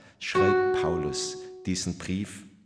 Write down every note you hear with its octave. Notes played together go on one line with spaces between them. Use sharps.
F#4